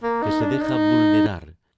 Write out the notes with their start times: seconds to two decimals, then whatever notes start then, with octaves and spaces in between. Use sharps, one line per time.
0.03 A#3
0.22 D#4
0.42 D4
0.62 D#4